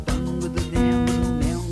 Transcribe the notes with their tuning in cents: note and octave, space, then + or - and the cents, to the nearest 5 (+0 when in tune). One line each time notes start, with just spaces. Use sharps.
B3 +35
B3 -30